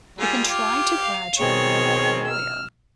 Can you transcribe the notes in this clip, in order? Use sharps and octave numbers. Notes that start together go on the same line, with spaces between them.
G3 A#3 F4 G#4 G#5 G#6
G4 D6 F6
F5
B2 D#3 C4 G#4 C#5 G5
E6 F6